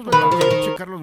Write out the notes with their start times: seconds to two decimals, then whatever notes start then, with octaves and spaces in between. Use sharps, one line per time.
0.12 D#3 B4
0.31 F3
0.41 A#4
0.51 D#3